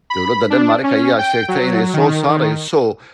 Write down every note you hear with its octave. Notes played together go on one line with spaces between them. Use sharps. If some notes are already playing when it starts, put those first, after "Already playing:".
B5
D4
C#4
G5
F#3
D#3
D#3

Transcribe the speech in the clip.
Dowladda denmark ayaa sheegtay inay soo saarayso